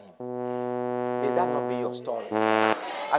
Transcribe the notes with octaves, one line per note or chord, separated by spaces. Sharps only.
B2
A2